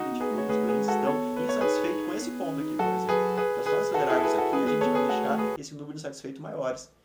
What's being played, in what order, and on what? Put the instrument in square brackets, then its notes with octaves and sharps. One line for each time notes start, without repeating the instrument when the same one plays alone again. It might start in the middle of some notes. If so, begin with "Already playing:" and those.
Already playing: [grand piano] D#4 F#4
[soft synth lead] B3
[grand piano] G#4 B4
[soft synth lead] A3
[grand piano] C#5
[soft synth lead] A3 [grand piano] G#4 B4
[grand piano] G#4 B4
[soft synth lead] G#3
[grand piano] F#4 A4
[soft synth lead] B3 [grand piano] A4 C#5
[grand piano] B4
C#5
[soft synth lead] D#4 [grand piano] G#4 B4
[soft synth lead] D#4
B3
C#4
D#4
[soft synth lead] F#3 [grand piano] F#4 A4
[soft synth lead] F#3 [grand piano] G#4 B4
[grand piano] G#4 B4
G#4 B4
F#4 A4
E4 G#4
A4
G#4 B4
F#4 A4
[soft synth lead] C#4 [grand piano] G#4 B4
[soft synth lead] B3 [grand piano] G#4 B4
[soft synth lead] A3
[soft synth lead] B3 [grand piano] A4 C#5
[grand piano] G#4 B4
[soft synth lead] A3 [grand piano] F#4 A4
[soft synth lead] A3
[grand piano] G#4 B4